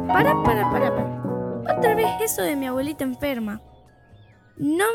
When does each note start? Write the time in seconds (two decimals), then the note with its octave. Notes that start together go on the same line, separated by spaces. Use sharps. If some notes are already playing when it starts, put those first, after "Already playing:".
Already playing: F2
0.09 F#5 A#5
0.18 D#3 G#3
0.27 A#5 C#6
0.44 B2 G#5 B5
0.62 G#5 B5
0.71 G#3 B3
0.80 C#5
0.97 B2
1.24 F#3 B3
1.50 A#2
1.68 D#5 F#5
1.77 F3 B3
1.85 F5 G#5
2.03 F#5 A#5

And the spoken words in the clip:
para, para, para, para. Otra vez eso de mi abuelita enferma. No